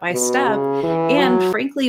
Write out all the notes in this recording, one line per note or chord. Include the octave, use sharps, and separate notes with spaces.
B2
C#3
E3
F#3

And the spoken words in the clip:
by step and frankly